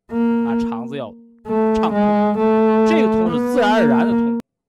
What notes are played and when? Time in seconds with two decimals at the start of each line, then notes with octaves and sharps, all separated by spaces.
0.11 A#3
1.48 A3
1.93 G#3
2.38 A3
3.30 B3
3.75 A#3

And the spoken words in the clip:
啊，肠子要畅通，这个通是自然而然的通，